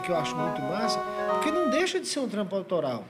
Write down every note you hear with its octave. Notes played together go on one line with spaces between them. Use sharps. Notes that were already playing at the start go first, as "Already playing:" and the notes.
Already playing: F#4 F#5
B3
G#3 F#5
G#5
F#5
G#3
F#4
G#3
C#5
F#3 D#5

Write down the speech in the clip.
Que eu acho muito massa. Porque não deixa de ser um trampo autoral.